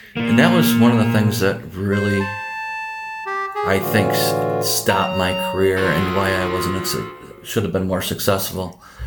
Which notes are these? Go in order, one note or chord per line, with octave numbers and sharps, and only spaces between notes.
A#2 A#3
C5
A5
G4
G#4
A2 D3 E3 F4 F#4
F#3 A#5
F4 F#4 A4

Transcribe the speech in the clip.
And that was one of the things that really I think stopped my career and why I wasn't should have been more successful